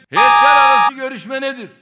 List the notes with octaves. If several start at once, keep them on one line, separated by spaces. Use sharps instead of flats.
G#5 A#5 D6 D#6